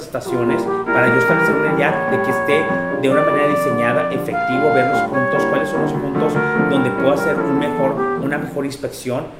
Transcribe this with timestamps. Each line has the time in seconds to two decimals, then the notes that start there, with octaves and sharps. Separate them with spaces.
0.25 A#1 F4 G4
0.46 A#2 G3 A#3 E4
0.66 A#1 G4
0.86 A#2 G3 A#3 E4 A#4
1.07 A1
1.27 G2 E3
1.47 A1
1.67 G2 E3
1.88 A#1 C#5
2.07 A2 G3
2.29 A#1
2.49 A2 G3
2.69 F2
2.90 C#3 G3 D4 F4
3.09 F2 D5
3.29 C#3 G3 D4 F4
3.50 F2
3.71 D3 F3
3.91 F2
4.11 D3 F3
4.31 A#1 F5
4.51 A2 G3 D4 F4
4.72 A#1
4.92 A2 G3 D4 F4
5.12 G2 C#5
5.33 D3 G3 A#3 E4
5.54 G2
5.74 D3 G3 A#3 E4
5.94 D2
6.14 D3 F3 A3 A4
6.34 D2 A#4
6.55 D3 F3 A3
6.76 G2
6.95 F3 C#4 E4
7.15 G2 A#4
7.36 F3 C#4 E4 A4 A#4
7.56 E2
7.77 E3 A3
7.96 E2 G4
8.17 E3 A3
8.37 F2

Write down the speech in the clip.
estaciones para yo establecer una idea de que esté de una manera diseñada, efectivo, ver los puntos, cuáles son los puntos donde puedo hacer un mejor, una mejor inspección,